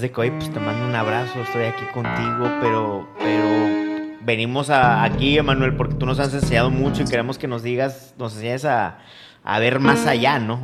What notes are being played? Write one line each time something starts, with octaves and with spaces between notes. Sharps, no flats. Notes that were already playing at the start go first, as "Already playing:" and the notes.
D#3
D4
F#4
G4
A#1
E6
D4
B5
G#3 D#4
D3 G3
D#1 D3
D#1 D#3 F#3
A1 B2 F3 G#3
A#3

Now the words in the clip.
de que, oye, pues te mando un abrazo, estoy aquí contigo, pero, pero venimos a, aquí, Emanuel, porque tú nos has enseñado mucho y queremos que nos digas, nos enseñes a, a ver más allá, ¿no?